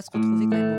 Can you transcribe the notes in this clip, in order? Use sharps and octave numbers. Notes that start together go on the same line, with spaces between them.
A2
A3